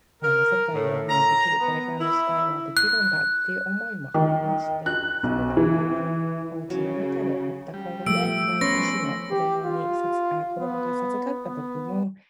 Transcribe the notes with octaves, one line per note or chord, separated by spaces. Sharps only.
A#4
A2
A#5
B3
E4
F#6
D#3
F#6
B1
E3
C#3 F#3
G3
F3 A3 E6 D7
B3 C#4 C5 C#5 A#6
G4
F4
B3
B3